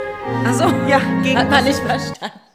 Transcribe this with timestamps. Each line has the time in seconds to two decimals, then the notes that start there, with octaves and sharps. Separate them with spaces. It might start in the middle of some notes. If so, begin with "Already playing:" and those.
Already playing: G#4 C5
0.25 A#2 G3 C4 G4 A#4
0.61 G2 F3 A#3 C#4 G#4 C5
0.97 G#2 F3 C4 A#4 C#5
1.33 F2 D#3 G#3 G#4 C5
1.69 G2 D#3 A#3 C#4 A#4 C#5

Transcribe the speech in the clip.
Ach so. Ja, gegen Hat man nicht verstanden.